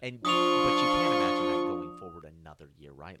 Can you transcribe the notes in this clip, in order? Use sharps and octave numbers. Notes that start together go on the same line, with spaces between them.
F3 D4 F4 C#6 D#6 F7